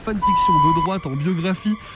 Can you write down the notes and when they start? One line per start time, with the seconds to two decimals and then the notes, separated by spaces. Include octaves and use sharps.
0.22 B5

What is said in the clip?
fanfictions de droite en biographie,